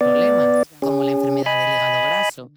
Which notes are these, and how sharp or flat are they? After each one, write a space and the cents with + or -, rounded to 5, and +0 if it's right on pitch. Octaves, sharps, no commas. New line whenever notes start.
B3 +0 D5 +0
C#4 +20 G#4 -40
D#5 +0 G#5 +0 B5 +0